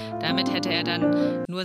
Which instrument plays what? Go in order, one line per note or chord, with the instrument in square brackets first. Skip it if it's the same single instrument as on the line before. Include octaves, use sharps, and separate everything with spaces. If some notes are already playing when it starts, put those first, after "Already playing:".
Already playing: [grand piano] A2
F4
[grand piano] G3 [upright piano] C4
[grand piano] D4
A#2
A#2
[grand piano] F3 [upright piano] D4
[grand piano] C4